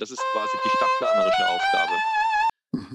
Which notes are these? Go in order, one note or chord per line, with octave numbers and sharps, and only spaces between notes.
C5
C5
E5
F#5
G5
A5